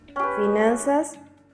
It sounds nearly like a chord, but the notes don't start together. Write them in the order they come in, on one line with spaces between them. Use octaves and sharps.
C#4 G4 B4